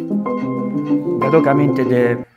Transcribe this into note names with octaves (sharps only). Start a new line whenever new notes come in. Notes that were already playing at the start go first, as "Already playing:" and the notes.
Already playing: E3 C4
G#3
B3 C6
C3
B3
D3
D4
F3
A3 C6
D4
B2
C4
B2
B2